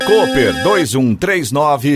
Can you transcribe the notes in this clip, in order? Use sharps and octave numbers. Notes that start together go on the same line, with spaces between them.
C4 G#6